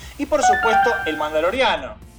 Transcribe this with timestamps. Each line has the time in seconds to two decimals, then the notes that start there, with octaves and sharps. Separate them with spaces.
0.43 F#5
0.53 A6
0.63 F6
0.73 G5
0.83 G6